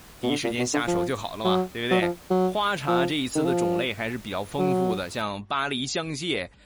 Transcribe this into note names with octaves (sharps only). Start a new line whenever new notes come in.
B2
D3
A#2
B2
D3
F3
F#3
F#3
F3
F#3
F3
D#3
F3
F#3